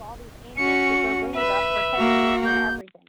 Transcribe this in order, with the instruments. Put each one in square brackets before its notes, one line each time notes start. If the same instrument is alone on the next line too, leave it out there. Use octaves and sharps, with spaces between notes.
[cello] C#4 F#4 [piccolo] C#7
[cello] B4 [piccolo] E5
[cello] A#3 F#4
[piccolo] G6